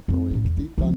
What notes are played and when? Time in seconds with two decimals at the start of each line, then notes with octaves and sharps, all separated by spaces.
0.08 F2
0.31 A2 C#4
0.44 E2
0.57 E4
0.78 C#2 F3